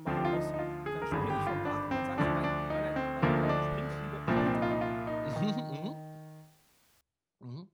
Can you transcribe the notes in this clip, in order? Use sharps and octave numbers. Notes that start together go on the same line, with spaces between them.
D2 D3 F3 C4
G4
F4
D#4
D#4
F4
G#4
A#4
G#1 G2 D3 G#4
G4
F4
D4
C4
D2 D3 F3 D4
D4
D#4
C4
D2 D3 F3 A#3
D#4
D4
C2 A#2 F3 C4
D4
C4
D#4
F4
D#4
F4
D#4
D#3 D#4